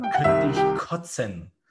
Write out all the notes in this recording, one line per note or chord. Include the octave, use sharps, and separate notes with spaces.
G5
F#5
C2 C3 D#3 E5
G4 G5